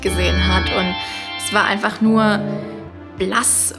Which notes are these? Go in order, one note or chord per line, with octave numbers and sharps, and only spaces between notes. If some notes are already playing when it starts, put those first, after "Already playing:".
D#2 D4 A4 G5 C#6 G#6
F5 G5 A5 C6
D3 G#3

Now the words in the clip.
gesehen hat. Und es war einfach nur blass